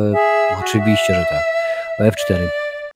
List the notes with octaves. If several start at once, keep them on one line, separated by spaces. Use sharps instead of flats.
G#4 E5
F#4
E5
D5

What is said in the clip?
E, oczywiście, że tak. O F4.